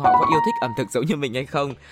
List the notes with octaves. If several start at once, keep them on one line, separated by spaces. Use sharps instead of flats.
F#5
B5
C#6
A#5